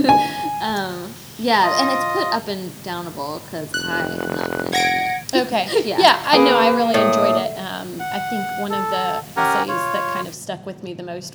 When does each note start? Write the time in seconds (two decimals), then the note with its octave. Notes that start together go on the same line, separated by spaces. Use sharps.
0.09 G#5
1.63 F4 D#5 D#6
3.74 F1 F#6
4.73 F#5 G#6 A#6 D7
6.33 A#3 G#4 B4
6.94 A2 D#6
8.00 F#5
8.70 A4
9.37 C#4 G4 A#4 F#5 G#5 A#5
9.68 F4 C#5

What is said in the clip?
um, yeah, and it's put up and downable because I have not finished it. Okay. Yeah. Yeah. I know. I really enjoyed it. Um, I think one of the essays that kind of stuck with me the most